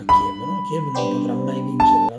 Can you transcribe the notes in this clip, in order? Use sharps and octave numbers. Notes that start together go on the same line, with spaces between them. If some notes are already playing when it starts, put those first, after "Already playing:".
Already playing: G3 D4
B5
G3 B3 D4 G4 C5
A5